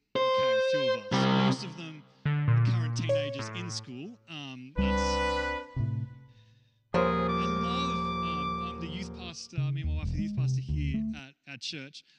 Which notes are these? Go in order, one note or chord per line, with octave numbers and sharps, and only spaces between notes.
C5
C3 G3
D3
A#2
C#5
A2
C#2 G3 C4 D4 B4
A2 C3
D#1 F3 A#3 G#4 A#4 C5 C#5
D6
C#3
D#2
E1
G#3
C3
D2
A3